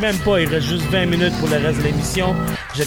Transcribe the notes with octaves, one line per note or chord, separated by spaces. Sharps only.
C2
A#2
A#2
C2
G3
A#2
A#2
C2
A1
A1
A1